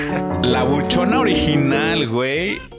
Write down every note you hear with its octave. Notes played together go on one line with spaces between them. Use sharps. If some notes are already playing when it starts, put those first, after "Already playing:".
Already playing: D3
F#3
F2
A3
F#3
B3
D#3
D4
E3
A3